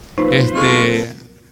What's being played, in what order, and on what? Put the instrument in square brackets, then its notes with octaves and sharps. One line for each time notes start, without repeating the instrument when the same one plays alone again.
[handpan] F#3 A#3 F4 [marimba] D#4 [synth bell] B4 C5
[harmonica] G#3 F4 C#6 [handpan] C4 A4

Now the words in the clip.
este,